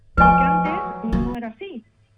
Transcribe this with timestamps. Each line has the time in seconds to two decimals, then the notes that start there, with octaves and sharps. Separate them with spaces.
0.17 F3 B4 D#5 G#5 C#6
0.65 F#3
1.12 F#3